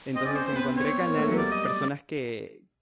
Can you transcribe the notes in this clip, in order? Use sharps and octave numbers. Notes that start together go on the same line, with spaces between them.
C4 D#5
C#4 D5
C4 C5
C5
B3
C4 B4
C4 C#5
B3
A#3
A3
F#3
G3 D5
D#5
D5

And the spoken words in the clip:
Entonces encontré canales, personas que...